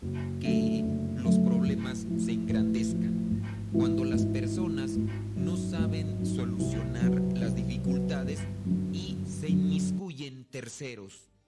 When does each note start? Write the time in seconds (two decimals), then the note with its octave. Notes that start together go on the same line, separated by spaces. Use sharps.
0.02 F#1
0.43 F#2 D3 F#3 A3
0.85 F#1
1.25 F#2 D3 F#3 A3
1.67 A1
2.07 A2 F3
2.49 A1
2.89 A2 F3
3.30 G#1
3.72 G#2 E3
4.13 G#1
4.55 G#2 E3
4.96 G#1
5.36 F#2 D#3
5.78 G#1
6.19 F#2 D#3
6.59 C2
7.01 B2 F#3 B3
7.42 C2
7.84 B2 F#3 B3
8.24 G1
8.65 F#2 D3 F#3
9.07 G1
9.48 F#2 D3 F#3